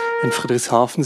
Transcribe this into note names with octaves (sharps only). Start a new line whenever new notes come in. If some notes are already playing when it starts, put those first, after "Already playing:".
Already playing: A#4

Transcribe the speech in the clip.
in Friedrichshafen.